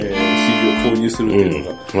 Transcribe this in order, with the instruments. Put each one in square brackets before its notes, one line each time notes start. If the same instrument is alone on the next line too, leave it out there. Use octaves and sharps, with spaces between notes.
[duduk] A3 [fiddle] D4 F4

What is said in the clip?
えー CD を購入するっていうのが、うん。